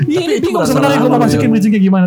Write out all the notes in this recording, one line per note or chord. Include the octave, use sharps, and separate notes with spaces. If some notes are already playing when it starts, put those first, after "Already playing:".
D3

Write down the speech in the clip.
Iya Tapi ini itu bingung sebenarnya gue mau masukin Jon. bridgingnya gimana.